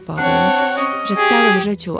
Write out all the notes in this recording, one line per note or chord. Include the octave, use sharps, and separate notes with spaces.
C4 D4 C#5 F#5
C#4 D#5
G4 G#4